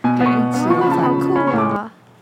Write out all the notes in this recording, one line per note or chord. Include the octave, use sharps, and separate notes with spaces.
B2 G#5
B3
C#6
B2
B3
F3 C#6
B5
C#3 A5
C#3 B5
C#3
C#4 B5
C#6
A2
D6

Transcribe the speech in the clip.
对，吃个饭、啊。好酷啊！